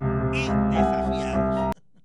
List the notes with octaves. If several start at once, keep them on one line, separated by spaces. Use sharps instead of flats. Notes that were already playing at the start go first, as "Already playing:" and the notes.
Already playing: C#2 C3 F3
C3
C#2
C2 F#5 G#5
C2
C2
A#5